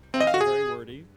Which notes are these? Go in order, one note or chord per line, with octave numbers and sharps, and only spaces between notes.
C4
D#5
F5
F#4
G#4